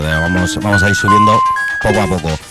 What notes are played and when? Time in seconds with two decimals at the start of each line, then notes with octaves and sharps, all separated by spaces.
0.11 G6
0.34 D#4
0.73 F#6
1.08 C6
1.56 G#6
1.90 F#4